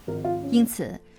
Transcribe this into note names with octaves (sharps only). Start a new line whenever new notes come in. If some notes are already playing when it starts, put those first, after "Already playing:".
G#1 G#2 F3 A#4
F4
C#4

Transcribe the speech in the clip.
因此，